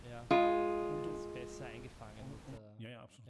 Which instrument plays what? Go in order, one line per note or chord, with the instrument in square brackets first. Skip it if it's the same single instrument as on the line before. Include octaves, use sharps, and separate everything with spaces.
[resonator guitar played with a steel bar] G#3 F4